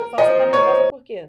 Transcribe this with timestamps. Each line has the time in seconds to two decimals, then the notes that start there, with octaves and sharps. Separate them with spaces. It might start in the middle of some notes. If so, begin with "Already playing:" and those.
Already playing: A#4
0.18 F3 D#5
0.53 F3 C#5